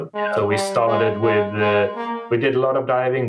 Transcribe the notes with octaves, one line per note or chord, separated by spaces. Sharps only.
G#3
G3
G#3
G#3
G#3
A#3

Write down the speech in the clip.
Yeah. So we started with uh, we did a lot of diving.